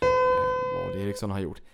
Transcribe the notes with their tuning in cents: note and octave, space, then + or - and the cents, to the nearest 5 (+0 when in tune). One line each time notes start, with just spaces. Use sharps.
B4 +45